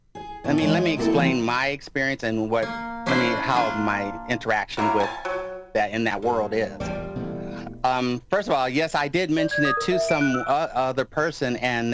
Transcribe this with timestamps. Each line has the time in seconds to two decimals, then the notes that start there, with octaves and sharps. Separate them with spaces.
0.15 G#4
0.44 A2 A3 B3
0.58 E3 G#3 A3 C#5 D#5
0.97 C3 F#3 G3 A#3 E4 A4
1.12 E3 F#3 G3 C4 A#5
2.62 A#3
3.06 C#4 D4 E4 B4 C5 D5
3.54 A#3 D4 F4
4.77 F#3 A#3 E4 A#4
5.00 G#5 A5
5.25 F#3
6.22 G2 A#3
6.80 E1 F3 G3 D5
7.16 B2 E3 A3
9.38 D5
9.51 G#6
9.65 D#6
9.77 A#4
9.92 E5
10.09 D7
10.21 F#6
10.34 E6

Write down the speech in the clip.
I mean, let me explain my experience and what, let me, how my interaction with that in that world is. Um, first of all, yes, I did mention it to some uh, other person, and